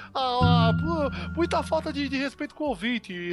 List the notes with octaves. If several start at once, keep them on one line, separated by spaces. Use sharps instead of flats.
E2 G2 C4 F6
F#3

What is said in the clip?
Ah, ah, muita falta de, de respeito com o ouvinte.